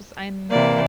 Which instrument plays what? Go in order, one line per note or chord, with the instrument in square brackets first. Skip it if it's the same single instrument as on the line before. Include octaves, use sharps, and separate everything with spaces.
[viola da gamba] C3 E3 D5 [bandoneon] A#3